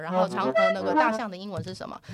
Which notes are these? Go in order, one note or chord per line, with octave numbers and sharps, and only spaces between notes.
F#3
B2
C3
E5
G2
D#4
A3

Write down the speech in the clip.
然后长呃那个大象的英文是什么？